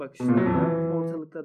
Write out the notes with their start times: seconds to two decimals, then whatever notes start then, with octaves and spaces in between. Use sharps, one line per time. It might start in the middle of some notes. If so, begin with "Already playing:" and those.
0.20 B2
0.28 A#2
0.37 F#3
0.46 F2
0.55 E3